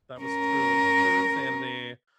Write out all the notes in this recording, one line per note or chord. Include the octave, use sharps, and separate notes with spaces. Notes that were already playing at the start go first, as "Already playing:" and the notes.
C#4 A#4